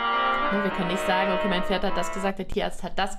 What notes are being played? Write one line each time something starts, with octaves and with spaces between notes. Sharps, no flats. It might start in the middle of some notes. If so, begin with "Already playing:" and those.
Already playing: A#2 G3 A#3
C3 C4
D3 D4
B2 D#3 F#3 A3 D#4
A#2 E3 F3 A3 E4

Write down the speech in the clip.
Ne, wir können nicht sagen, okay, mein Pferd hat das gesagt, der Tierarzt hat das